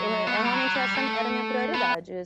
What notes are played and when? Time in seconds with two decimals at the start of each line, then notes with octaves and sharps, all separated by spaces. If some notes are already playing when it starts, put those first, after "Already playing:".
Already playing: F#3
0.27 B3
0.36 A3
0.45 G3
0.54 F#3
0.75 G3
0.95 A3
1.73 B3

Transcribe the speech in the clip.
Eu, é, realmente essa era a minha prioridade.